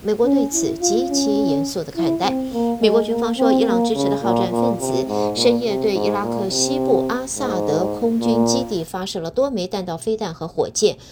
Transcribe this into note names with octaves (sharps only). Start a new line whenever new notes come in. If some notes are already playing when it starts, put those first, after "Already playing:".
C#4
E4
F4
C#4
E4
C4
A#3
G#3
A#3
C4
A#3
C#3
A#2
A#2
C3
G#2
A#2
C3
G#2
A#2
C3
G#2
A#2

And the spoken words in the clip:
美国对此极其严肃的看待。美国军方说，伊朗支持的好战分子深夜对伊拉克西部阿萨德空军基地发射了多枚弹道飞弹和火箭，